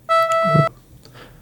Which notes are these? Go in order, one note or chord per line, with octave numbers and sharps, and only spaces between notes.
E5
E5